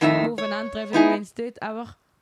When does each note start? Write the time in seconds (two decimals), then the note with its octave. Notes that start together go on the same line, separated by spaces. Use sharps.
0.01 F2 A2 D#3 D#4 E4 E5
0.38 C#5
0.93 B3 D#4 E4 G#4